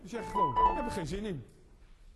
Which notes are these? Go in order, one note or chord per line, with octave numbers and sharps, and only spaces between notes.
A4
F#4 B5
A4 B5
A5
D4